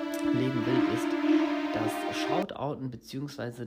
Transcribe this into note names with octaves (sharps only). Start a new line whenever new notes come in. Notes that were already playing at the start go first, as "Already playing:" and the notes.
Already playing: D4 E4
D#4 F4
D4 E4
D#4 F4
F4 G4